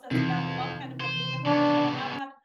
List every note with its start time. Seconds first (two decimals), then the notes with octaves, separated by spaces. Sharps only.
0.11 F2 C3 D#3 E3
1.00 C5
1.46 C#3 B3 D4